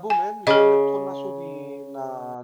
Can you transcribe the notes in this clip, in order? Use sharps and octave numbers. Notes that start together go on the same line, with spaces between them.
G#5
C#3 G#4 D#5